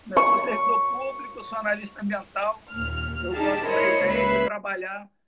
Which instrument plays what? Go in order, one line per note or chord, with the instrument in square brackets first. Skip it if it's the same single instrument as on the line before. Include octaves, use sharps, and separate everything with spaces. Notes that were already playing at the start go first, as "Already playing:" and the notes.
[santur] C#6
[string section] D#2 A#2 F6
D4 D#4 G4 G#4 A5
E4 A#4 C5 C#5 D#5
C#2 F#2 A#3 B4 E5 C7